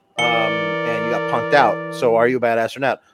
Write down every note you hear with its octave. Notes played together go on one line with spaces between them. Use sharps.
E3 A#4 D5 C#7 G7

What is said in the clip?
um and you got punked out. So are you a badass or not?